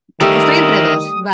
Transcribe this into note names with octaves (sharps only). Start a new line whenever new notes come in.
D#3 G3 A3 G4 A#4 E5 D#6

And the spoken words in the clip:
Estoy entre dos.